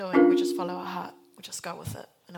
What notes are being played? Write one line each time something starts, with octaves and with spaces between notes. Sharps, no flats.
C#4 D4 F4 A#4 B4 F5